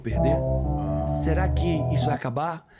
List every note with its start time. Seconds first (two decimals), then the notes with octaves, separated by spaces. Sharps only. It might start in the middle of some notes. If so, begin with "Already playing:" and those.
0.10 C2
0.16 E3
0.28 C3
0.46 C2
0.64 D3
0.83 D2
1.01 D3
1.19 D2
1.38 B2
1.56 E2
1.74 B2
1.92 E2
2.02 B3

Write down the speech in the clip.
perder? Ah. Será que isso vai acabar?